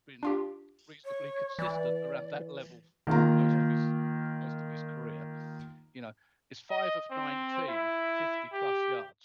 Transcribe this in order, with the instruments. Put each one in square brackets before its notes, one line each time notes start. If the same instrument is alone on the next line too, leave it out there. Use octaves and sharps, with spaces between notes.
[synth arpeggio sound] D4 F4 G4
[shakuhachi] C#5
[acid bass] E3 [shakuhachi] D5
[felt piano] D#3 A#3 F4 A#5
[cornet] D#5
C4
E4
G4